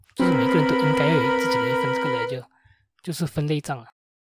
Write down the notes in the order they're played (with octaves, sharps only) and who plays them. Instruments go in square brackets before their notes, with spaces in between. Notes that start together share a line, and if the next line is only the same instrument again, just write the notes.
[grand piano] C4 [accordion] A#4 B5 [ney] B4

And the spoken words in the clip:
就是每个人都应该要有自己的一份这个 ledger，就是分类账啊。